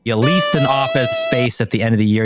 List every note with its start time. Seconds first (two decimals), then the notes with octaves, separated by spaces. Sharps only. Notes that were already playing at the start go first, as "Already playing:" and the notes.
0.22 D5
0.57 E5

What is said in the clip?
You leased an office space at the end of the year.